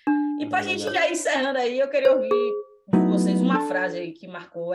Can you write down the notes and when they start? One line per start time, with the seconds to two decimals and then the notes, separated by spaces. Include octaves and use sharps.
0.07 D4
0.87 C#5
2.05 C5
2.31 G#4
2.93 F#3 A3 B3 D#4 E4
3.53 D4 A4 A5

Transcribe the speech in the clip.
E para a gente já encerrando aí, eu queria ouvir de vocês uma frase aí que marcou.